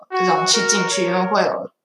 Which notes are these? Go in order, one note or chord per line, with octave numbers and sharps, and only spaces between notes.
F#4
F#4 A#4
A#4 C#5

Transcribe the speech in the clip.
容器进去，因为会有。